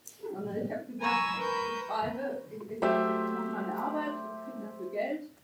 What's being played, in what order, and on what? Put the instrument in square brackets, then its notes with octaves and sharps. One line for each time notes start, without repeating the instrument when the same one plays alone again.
[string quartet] G#5 A#5 B5 C#6 E6 G#6
A#4 B4 B5 C#6 G6
[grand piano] F#3 A3 G4 [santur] C5 E5